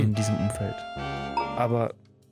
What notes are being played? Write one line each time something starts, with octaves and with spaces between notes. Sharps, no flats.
A3 G4 G#4 E5
A3 A4 F5
C#2 G4 F#5 A5
A#3 D4 G#4 A#5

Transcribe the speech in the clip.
In diesem Umfeld. Aber,